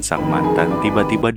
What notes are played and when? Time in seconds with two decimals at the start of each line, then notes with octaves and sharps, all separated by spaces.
0.16 F2 D#3 B4 B5
0.30 A#4 A#5
0.44 G#4 G#5
0.57 B4 B5
0.70 D5 D6
0.84 B4 B5
0.98 D#3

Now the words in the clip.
sang mantan Tiba-tiba